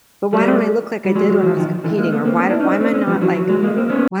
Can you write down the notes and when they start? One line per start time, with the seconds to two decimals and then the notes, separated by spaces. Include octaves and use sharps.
0.33 G3 A3
1.05 G3
1.15 F#3 G#3
1.29 F#3 G#3
1.43 E3 F#3
1.57 D#3 F3
1.84 D3 E3
1.98 G#3 A#3
2.11 A3 B3
2.26 A#3 C4
2.39 B3 C#4
2.49 D4 E4
2.60 C#4 D#4
2.70 C4 D4
2.80 C4 D4
2.94 B3 C#4
3.07 F3 G3
3.21 E3 F#3
3.35 E3 F#3
3.48 F#3 G#3
3.63 G#3 A#3
3.77 A#3 C4
3.89 B3 C#4